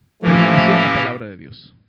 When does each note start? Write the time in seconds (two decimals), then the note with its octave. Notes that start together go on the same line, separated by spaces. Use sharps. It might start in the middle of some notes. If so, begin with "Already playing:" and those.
0.22 A2 E3 F3 A3 A#3 C#4 G4